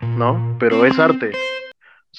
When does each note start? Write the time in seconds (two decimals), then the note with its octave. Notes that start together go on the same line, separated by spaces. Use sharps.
0.02 A#2
0.71 C4
1.34 C5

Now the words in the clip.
¿no? Pero es arte. O